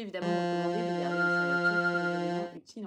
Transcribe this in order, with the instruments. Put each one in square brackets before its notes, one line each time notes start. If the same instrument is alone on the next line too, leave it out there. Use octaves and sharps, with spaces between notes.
[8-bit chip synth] F3
[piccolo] F6